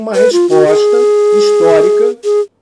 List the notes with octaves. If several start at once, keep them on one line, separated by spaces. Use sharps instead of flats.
B4
F4
F#4
G#4
G#4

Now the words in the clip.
uma resposta histórica